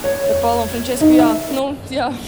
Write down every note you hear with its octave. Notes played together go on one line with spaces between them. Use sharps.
C#5
D#4
E5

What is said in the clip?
Par Paulu un Frančisku, jā, nu, jā